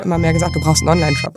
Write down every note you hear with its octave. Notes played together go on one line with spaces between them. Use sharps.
E1 C6
D#5 C6